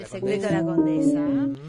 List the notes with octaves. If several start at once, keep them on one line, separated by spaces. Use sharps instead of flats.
G3 G4
E3 E4
D#3 D#4
C#4
D3 D4
C#3 C#4